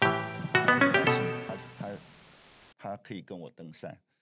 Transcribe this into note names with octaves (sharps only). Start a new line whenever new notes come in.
A2 E3 G4
A2 E3 F#4
B3
C#4
G4
B2 A4